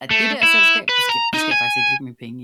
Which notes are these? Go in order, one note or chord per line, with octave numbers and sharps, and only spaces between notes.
A3
E4
B4
A#5
D#4
G#5